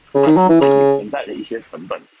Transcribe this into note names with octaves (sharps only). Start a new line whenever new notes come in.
C#3
D#3
F#3
E3
C#3